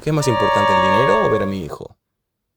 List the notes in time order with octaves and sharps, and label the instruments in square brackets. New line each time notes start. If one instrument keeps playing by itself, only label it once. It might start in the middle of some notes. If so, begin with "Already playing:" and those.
[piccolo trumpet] C#5 [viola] D5 A#5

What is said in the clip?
¿Qué es más importante, el dinero o ver a mi hijo?